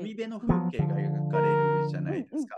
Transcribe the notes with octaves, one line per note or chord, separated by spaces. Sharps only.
F3 F#3 B3
D3 F3
A#4